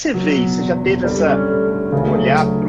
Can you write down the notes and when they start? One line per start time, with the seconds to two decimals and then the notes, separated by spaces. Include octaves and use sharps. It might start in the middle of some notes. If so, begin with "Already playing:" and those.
0.14 F#1 F#3
0.36 B2
0.58 E2
0.80 F#1
1.03 D3 G3
1.26 C#4
1.48 A3
1.70 D3
1.92 D2 C#3
2.15 F#3
2.38 D3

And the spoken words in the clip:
você vê isso? Você já teve essa olhar para